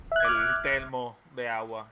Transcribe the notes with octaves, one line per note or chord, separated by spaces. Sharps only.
E5 D6 F6 F#6 G#6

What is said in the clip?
El termo de agua.